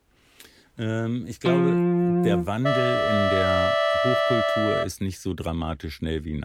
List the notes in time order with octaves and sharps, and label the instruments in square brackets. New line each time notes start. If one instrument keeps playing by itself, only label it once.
[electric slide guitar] F3
[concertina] D5 E5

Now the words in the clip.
Ähm, ich glaube, der Wandel in der Hochkultur ist nicht so dramatisch schnell wie in